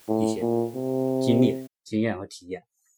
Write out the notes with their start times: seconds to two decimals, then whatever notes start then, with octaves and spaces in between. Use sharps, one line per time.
0.08 A2
0.42 A#2
0.75 C3